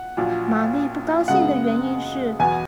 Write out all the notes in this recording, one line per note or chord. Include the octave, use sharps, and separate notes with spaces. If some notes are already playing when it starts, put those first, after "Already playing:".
Already playing: F#5
A#1 A#2 F#3
F#2 C#3 G#3 B3 F#5
E2 B2 F#3 B3 G#5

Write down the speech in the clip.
玛丽不高兴的原因是，